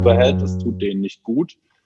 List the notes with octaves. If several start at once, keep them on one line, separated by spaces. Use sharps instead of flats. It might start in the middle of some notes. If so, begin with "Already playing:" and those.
Already playing: F#2